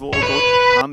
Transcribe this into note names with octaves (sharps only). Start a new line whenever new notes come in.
C#5
B4